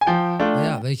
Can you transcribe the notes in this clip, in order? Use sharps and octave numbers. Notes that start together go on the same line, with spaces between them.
G#5
F3 G5
A3 D4 F4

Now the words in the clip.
Maar ja, weet